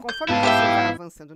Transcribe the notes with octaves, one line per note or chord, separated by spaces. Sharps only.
G6
G#2 B3 E4 F5 A5
G4 E5 G5